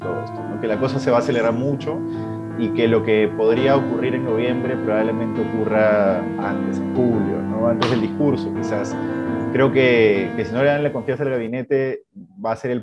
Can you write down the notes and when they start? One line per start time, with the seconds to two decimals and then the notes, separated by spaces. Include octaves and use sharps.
0.01 A2 F4
0.37 E3 D4
0.72 A2 C4
1.08 E3
1.43 A2
1.79 E3
2.15 A2
2.51 E3
2.86 A2
3.22 E3
3.46 D4
3.57 A2 C4
3.93 E3
4.28 A2 C4
4.46 A#3
4.64 E3 C4
4.99 A2 A3
5.35 E3 A#3
5.71 G2 A3
6.06 E3 A#3
6.42 G2 C4
6.77 E3
6.95 G4
7.13 G2
7.49 E3
7.84 G2
8.20 E3
8.55 A2 A#3
8.73 C4
8.91 E3 D4
9.09 C4
9.26 A2 A#3
9.62 E3
9.98 A2
10.15 A#3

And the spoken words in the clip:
todo esto, ¿no? que la cosa se va a acelerar mucho y que lo que podría ocurrir en noviembre probablemente ocurra antes, en julio, ¿no? antes del discurso quizás. Creo que, que si no le dan la confianza al gabinete, va a ser el